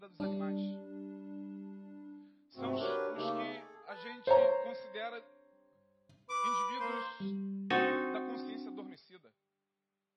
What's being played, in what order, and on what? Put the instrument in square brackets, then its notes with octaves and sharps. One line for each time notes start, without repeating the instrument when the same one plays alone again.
[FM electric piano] G3 D4
[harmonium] G#2 C3 A3 C4 F#4
D4 F#4 G4 A#4 B4 C#5
C#3 A3 A#3 D#4 G4 A4
G#4 A4
B4 A5
[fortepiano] C5 C#5 A#5
[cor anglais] B4 [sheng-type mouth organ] D6
[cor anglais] A#3 [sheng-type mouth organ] C5
[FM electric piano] G3
[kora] C4 F#4 [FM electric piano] D4 [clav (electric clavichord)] D#4 A4 G#5